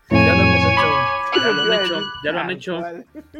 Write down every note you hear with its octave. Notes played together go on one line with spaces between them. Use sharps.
F2 A2 C#5 G#5
B5 D6 G#6
F#6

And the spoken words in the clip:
Ya lo hemos hecho. Ya lo han Iba a hecho, decir, ya lo han ah, hecho, vale.